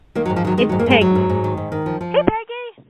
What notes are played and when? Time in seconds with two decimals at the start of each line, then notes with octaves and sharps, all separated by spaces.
0.15 D#3 A#3
0.26 F#3
0.30 G#2
0.36 F3
0.45 D#3 F#3
0.57 D#3 G#3
0.69 G#2 F#3
0.79 A#3
0.86 G#2 G#3
1.01 G#2 F#3
1.15 G#2
1.29 G#2
1.44 D#3
1.57 G#2
1.72 D#3
1.86 F3
2.01 F3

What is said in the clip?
It's Peggy. Hey, Peggy.